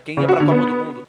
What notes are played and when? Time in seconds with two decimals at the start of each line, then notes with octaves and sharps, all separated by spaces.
0.17 C#3
0.28 F#4
0.40 D3
0.51 B3